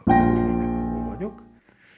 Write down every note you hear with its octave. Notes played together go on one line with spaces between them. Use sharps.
A#1 F4 G5 A#6